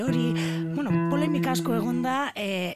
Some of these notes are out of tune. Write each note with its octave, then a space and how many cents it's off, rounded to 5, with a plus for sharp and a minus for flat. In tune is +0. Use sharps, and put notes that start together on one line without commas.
E3 -10
E3 +35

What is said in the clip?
hori. Bueno, polemika asko egonda e,